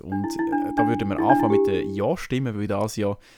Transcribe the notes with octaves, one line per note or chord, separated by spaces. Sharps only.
D4
E4
E4
D4
D4
E4
D4
E4
G4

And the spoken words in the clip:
Und äh, da würden wir anfangen mit den Ja-Stimmen, weil das ja